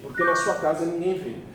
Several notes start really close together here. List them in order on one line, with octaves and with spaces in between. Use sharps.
F#6 A#6 D6 G6 C#6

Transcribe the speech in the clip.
Porque na sua casa ninguém vê.